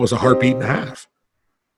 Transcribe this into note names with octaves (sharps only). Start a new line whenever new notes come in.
C4 D#4 G4 C5 D#5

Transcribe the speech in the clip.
was a heartbeat and a half.